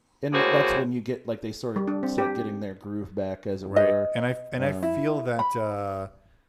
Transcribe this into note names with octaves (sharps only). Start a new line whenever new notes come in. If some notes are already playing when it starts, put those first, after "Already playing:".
A2 G#3 A#3 F#4 C5 C#5
G3
D4
C4
G4
D#5
E4
B5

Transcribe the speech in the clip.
and that's when you get like they sort of start getting their groove back, as it Right. were. And I and I Um, feel that uh,